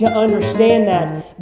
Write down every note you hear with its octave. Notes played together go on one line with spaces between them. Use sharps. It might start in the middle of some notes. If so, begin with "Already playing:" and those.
F5
G#4
A2
G#3
D#5
D#3